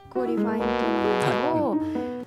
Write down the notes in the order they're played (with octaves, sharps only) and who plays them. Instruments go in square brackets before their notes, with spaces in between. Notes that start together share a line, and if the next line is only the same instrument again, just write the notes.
[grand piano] F#4
E4
G#3
A#3
[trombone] B2 [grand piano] A#3
[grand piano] E4
G#4
F#4
E4
D#4
B3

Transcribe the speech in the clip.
クオリファイントーナメンはい。トを